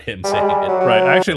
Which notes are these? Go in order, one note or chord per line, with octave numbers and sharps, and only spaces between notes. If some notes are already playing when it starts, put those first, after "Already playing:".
G3
G#3
G3
F#3
F#3